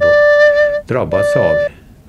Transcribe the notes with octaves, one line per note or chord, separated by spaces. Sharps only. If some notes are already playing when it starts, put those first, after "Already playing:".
Already playing: D5
D5